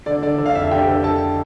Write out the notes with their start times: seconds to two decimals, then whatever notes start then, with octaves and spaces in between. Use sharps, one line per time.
0.06 D3 D5
0.22 D3 D5
0.38 D3
0.46 F5
0.55 F2 E5
0.71 D3 G4 G5
0.88 D3
1.03 D3 A4 A5